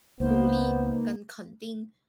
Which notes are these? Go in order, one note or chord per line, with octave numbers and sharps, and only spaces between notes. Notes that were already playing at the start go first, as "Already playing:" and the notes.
C#2 A#3 B3 D#4 C5